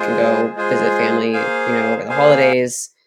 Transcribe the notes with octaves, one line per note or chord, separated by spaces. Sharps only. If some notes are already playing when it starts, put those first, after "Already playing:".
Already playing: G#3 F4 G#4 C5 G#5
G#3 F4 G#4 C5 G#5
A#3 G#4 C5 F5 G#5
A#3 G#4 C5 F5 G#5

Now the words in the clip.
can go visit family, you know, over the holidays.